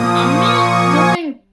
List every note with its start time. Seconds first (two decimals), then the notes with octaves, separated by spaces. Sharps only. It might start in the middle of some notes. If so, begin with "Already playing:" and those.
Already playing: A#2 F3 A#3 D#6
0.13 C#6
0.74 G#5